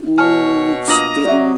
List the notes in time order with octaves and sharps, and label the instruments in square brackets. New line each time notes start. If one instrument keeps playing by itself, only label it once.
[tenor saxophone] B2 [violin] C#5 [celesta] G#5 A5 F6
[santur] A#3 D#5 D#6 [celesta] D4 F4 F#7 [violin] A#5
[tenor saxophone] F#3 [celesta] D5 E5